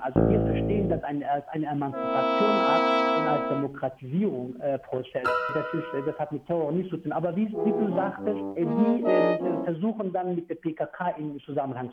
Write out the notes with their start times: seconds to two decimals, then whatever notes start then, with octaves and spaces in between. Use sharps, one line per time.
0.16 A1
1.92 A#3 C4 E4
5.25 B4 D#5 E6 F6
7.54 E3 F4 G4 G#4
7.89 C3 F3 C#4 D4
8.18 G2
8.62 G#3 A#3
9.03 D4 D#4 G#4 A#4 C#5 D#5
9.39 F3 G3 A#3 B3 C#4 E4